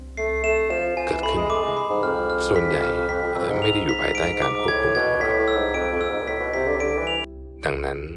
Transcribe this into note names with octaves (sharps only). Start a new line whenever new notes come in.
A3 C7
A3 E7
F3 E7
F3 G#5
E3
A3 B5
G#3
A3 D6
G#3
B5
G#2
F2 F6
F6
B6
F6
F2 B6
F2
F2 E6
G#2
F7
B6
D7
D6
A2 G#6
B2 G#6
A2 B6
A2
E6
G#2
F2 D7
F2
E6
G#2
B2
A2 B6
B2
C3 B6
D3
C3
D3 D7
E3
F7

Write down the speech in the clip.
เกิดขึ้นส่วนใหญ่ไม่ได้อยู่ภายใต้การควบคุมของเราดังนั้น